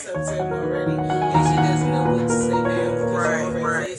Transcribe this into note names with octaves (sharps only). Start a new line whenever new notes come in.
D#2 C#5
D#5
F#3 F#5
A#4
D#3 B4
C#5
D#3
F#5
F#3 F#5
G#5
D#2 A#5
G#5
D#2 F#5
B3 B4
A#2 B4
B4
A#2 A#4
B4
A#2 A#5
C#5
A#2 B4
B4
A#3 C#5
A#2 D#5
A#3 B4
A#4